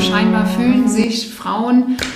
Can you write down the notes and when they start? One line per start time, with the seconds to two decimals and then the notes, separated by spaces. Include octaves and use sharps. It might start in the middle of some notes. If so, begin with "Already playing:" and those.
Already playing: F#3
0.66 G#3